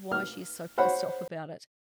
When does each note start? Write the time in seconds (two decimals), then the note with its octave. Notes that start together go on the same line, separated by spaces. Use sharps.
0.12 F6
0.78 C5 C#5 F#5 B5